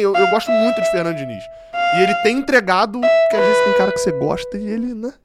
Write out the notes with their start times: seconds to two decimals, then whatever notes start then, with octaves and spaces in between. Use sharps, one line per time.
0.15 F5
0.48 E5
1.75 F5
3.03 E5
3.35 B4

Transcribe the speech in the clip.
Eu, eu gosto muito de Fernando Diniz. E ele tem entregado, porque às vezes tem cara que você gosta e ele, né?